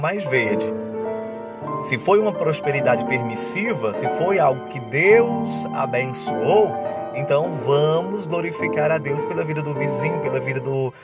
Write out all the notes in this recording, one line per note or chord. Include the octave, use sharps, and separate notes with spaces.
D5
C5
A#4
A2 A3 D4 A4
A4
A#4
D3 A3 D#4
C5
D5
D5
F#5
D#5
D3 F#3 A#3 D5
A#4
A#4
C5
F#3 A3 D4 D#5
F#5
D#5
A5
D#3 G3 A#3 G5
A#2 A3 D4 F#5
G5
F#5
D5
D#5
D5
F#3 C4 D#4 A#4
A4
A#4
A#4
A4
A2 A3 C4 D#4 A4
A4
A#4
C3 G3 D4 A4
A#4
A4
C5
A#4